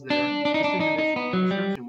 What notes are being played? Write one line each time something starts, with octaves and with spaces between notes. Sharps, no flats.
D4
D4
D#4
D4
D#4
D#4
B3
F#3
G3